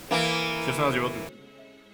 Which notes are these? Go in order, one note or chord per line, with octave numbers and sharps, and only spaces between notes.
E3 A#3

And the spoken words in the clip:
16 životů.